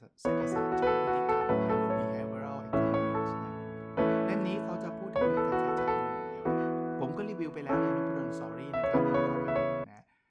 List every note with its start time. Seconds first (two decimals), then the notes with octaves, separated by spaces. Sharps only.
0.25 E3 B3 C#5
0.41 B4
0.52 F#4
0.56 A4
0.72 F#4
0.82 B4
0.87 A4
1.07 F#4
1.29 A4
1.41 A4
1.49 A2 F#3 A3 C#4 B4
1.69 A4
1.90 C#5
2.73 A2 E3 C#4 E5
2.94 C#5
3.14 A4
3.97 E3 A3 C#4 B4
5.16 C#5
5.21 E3 B3 B4
5.37 A4
5.52 F#4
5.68 A4
5.78 B4
5.88 A4
6.45 E3 B3 F#4
7.69 E3 C#4 A4
8.73 E5
8.84 C#5
8.94 C#3 E3 B3 B4
9.14 C#5
9.27 C#5
9.35 B4
9.48 E5
9.56 C#5